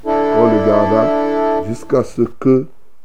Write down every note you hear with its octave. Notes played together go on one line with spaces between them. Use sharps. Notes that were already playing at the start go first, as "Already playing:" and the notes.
D4 E4 A4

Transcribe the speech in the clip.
qu'on le gardât jusqu'à ce que